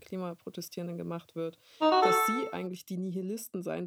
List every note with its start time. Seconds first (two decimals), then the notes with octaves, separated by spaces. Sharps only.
1.81 D#4
1.91 F#4
2.02 A4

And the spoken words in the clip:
Klimaprotestierenden gemacht wird, dass sie eigentlich die Nihilisten seien.